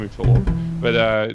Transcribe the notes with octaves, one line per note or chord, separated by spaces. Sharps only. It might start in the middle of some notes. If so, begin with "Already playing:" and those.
B2
G3
E3